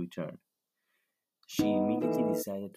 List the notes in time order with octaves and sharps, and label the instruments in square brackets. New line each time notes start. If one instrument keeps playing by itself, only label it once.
[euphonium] B3 [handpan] D#4
[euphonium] E3 [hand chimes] A#3 A4 B4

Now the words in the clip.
return. She immediately decided